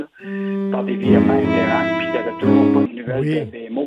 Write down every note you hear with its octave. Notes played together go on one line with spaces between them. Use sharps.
G3
F2 G#2 G#3
E4
G#2 C#4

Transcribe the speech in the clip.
Là par des virements Interact, puis tu n'avais toujours pas de nouvelles de BMO.